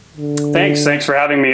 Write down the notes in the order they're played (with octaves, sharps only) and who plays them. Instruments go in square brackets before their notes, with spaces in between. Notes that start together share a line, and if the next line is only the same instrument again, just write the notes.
[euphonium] D3